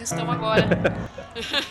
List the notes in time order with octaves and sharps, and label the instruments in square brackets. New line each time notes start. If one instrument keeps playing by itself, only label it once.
[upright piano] C#2 C#3 [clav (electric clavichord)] E3
[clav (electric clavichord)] A#1 [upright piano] G#2 G#3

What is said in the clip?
estão agora.